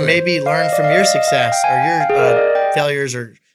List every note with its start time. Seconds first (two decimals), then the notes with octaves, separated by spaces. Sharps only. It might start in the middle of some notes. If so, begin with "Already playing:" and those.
Already playing: C5
0.46 F5
0.59 D#5
0.73 D5
0.84 F5
0.91 D#5
1.16 D#5
1.28 F5
1.46 F5
1.52 G5
1.64 G#5
1.82 G5
2.00 F5
2.10 G#4
2.19 A#4
2.27 D5
2.37 D#5
2.55 G5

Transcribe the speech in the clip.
can maybe learn from your success or your uh, failures or